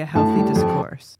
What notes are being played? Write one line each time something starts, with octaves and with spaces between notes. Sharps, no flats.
A2 A5
G3
F2